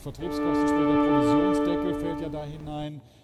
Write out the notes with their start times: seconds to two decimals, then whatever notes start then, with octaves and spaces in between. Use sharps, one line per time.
0.25 D4 A4